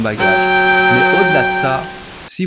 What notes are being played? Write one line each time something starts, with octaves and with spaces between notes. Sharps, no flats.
F#3 G5